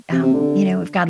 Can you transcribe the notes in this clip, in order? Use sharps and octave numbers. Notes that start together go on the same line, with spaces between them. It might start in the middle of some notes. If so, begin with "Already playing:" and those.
C3
C3
D3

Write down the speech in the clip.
um, you know, if God